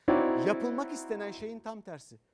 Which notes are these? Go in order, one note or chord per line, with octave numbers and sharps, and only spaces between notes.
C4 D#4 E4 F#4 C#5 D5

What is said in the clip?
Yapılmak istenen şeyin tam tersi.